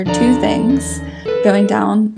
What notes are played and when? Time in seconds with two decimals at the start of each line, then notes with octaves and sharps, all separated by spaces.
0.05 D#2 F3 D4 A4 D5 A#5
0.69 D#2 C#4 D#5
1.26 A4 B4